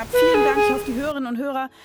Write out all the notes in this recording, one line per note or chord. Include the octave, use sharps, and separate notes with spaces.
B4
G#4
G#4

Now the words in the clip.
habe. Vielen Dank. Ich hoffe, die Hörerinnen und Hörer